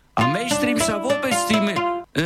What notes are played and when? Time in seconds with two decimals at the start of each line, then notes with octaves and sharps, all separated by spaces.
0.21 F4
0.51 D4
0.80 E4
1.10 D4
1.31 F4
1.53 E4
1.76 F4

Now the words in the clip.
a mainstream sa vôbec tým e,